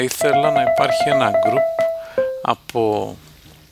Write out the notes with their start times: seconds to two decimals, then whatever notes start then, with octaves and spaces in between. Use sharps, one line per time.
0.21 E5
0.33 F5
0.44 E5
0.56 F5
0.67 E5
0.78 F5
0.90 E5
1.01 F5
1.12 E5
1.23 F5
1.34 E5
1.45 F5
1.57 E5
1.79 E5
2.18 C5